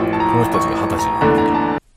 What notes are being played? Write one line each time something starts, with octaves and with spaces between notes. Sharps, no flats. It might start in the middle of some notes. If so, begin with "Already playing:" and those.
Already playing: A1 A2 F3
A5
A#5
C#6
A#5
E2 D3 A3 D4 A#5
A#5
A5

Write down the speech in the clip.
この人たちが20歳になるとき、